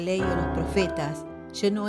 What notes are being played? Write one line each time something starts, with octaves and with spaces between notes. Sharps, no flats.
D1 D2 C3 C#5 G6
E4 G6